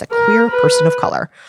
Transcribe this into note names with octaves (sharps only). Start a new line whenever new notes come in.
A#4
B4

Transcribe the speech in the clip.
a queer person of color.